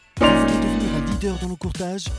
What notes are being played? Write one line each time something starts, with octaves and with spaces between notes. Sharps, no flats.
A#2 C#4 D#4 D5 C6 F7